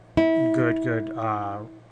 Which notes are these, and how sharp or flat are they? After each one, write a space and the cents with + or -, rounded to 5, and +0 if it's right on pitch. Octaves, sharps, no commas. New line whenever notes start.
E4 -25